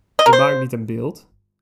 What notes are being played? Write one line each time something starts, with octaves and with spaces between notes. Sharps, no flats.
D#5
A#4
C5